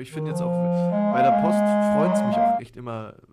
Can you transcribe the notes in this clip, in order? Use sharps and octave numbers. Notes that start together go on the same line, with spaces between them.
D#3
F3
G#3
A#3
G#3
F#3
G#3
A#3